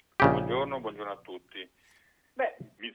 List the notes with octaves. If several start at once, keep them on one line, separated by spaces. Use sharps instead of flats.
A#1 C#3 G4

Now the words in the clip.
Buongiorno, buongiorno a tutti. Beh, mi